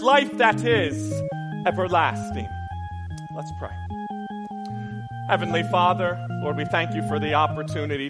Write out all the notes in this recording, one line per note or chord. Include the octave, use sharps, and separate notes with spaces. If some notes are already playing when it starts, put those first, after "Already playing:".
Already playing: D#4
G#3
G#3
C3
G#2 C#4
G#2 D#4
D#3 C#5
D#3 G5
G#3 G#5
G#2 G5
G#2 F5
G#3 F5
F2 G5
F2
F2 G#5
F2
D#3 G#5
D#3
F2
F2
G#3 G#5
G#3 G5
G#3 G#5
G#3 G5
A#2
A#2
A#2
G#3
A#2 F5
G#3
A#2
A#2
F3 F5
A#2
A#2
G#3
G#2 G5
G#2 F5
D#3 D#5
G#2 D#5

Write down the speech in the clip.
Life that is everlasting. Let's pray. Heavenly Father, Lord, we thank you for the opportunity